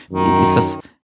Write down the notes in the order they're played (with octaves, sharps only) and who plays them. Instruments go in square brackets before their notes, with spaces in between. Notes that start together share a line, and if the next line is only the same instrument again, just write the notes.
[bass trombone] F#2 [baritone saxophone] D#3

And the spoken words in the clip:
ist das,